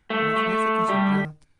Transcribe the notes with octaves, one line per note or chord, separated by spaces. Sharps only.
A3
A3
G3